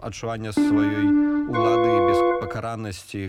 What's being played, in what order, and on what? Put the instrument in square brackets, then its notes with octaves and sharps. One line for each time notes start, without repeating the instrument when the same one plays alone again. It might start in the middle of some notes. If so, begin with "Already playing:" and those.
[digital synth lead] D4
[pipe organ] F4 B4 F5 [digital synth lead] C#6